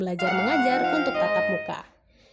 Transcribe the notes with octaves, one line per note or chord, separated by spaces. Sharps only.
G#2 F5
F#5
F5
F#5
F3 C4 D#4
F5
G#2 D#5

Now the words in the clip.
belajar mengajar untuk tatap muka.